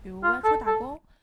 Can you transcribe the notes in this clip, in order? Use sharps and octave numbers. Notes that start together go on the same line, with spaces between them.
F4
A4
A4